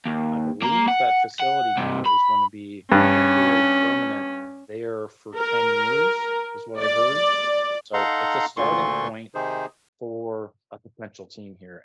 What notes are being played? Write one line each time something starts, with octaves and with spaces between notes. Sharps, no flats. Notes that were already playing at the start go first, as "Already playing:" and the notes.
D#2
A#3 A#5
F#5
F#5
G2 C3
B5
G2 C#4
A#4
D5
D#4 A4 F5 F#5 A#5 C6
D2 A#2 D3 F4 C6 C#6
C3 D#3 D#4 G#4 C5